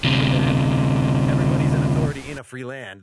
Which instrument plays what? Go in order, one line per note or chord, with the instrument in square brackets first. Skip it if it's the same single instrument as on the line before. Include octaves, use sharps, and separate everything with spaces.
[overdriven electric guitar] D2 C3